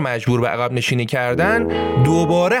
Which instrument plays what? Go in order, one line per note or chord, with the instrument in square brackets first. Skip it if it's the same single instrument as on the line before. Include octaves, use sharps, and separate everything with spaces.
[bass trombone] E2
[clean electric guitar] A3 G#4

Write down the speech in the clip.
مجبور به عقب نشینی کردن دوباره